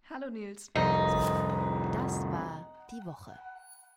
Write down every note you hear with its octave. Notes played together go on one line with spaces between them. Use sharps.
C2 F2 D#4